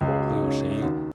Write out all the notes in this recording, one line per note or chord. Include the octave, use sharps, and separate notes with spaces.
C#2 C#3
G#4
F#4
D#4
C#4
D#4
D#2 D#3 F#4